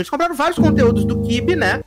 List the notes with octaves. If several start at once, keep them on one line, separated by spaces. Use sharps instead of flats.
D#2 G#2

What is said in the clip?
Eles compraram vários conteúdos do Kibe, né?